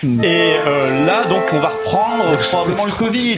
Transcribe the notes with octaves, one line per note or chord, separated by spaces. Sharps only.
A4 D#5
E5
A3 D#5
F4
A4
C4 E5
A4
C4
A3
E5
A4 F5
A4
A4
A3
A4 F5
C4
A3
F4